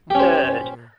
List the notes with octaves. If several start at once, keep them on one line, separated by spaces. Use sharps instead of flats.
C#4 G4 C5